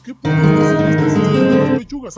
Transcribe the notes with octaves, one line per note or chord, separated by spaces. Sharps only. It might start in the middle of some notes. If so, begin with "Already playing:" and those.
D#3
G#3
D#4
D#3
D3
G#3
C4
D3